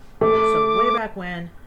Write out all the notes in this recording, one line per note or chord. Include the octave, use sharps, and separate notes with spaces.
A3 D6